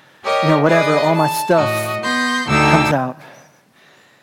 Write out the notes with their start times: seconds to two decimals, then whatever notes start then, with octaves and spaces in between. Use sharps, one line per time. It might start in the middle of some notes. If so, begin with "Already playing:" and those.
0.22 G4 A#4 C#5 D#5
0.65 G#4 B4 D5 D#5
1.14 A5
1.56 A2 F#4 D#5
2.01 B3 C6 G6 A#6
2.46 D2 D3 D#4 G5 E6 A6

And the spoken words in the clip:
you know, whatever, all my stuff comes out.